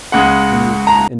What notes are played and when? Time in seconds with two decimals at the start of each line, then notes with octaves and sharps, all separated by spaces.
0.12 C#2 C#3 G#3 F#5
0.87 A#5